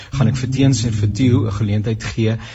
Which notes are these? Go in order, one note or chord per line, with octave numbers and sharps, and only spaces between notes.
C#3
C3
C3
A#2
A2
G#2
G#2
G2
G#2